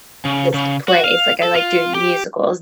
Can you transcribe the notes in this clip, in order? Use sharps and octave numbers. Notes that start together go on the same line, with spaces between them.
C#3
C#3
F#4
F5
A4
F4
G4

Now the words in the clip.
just plays. Like I like doing musicals,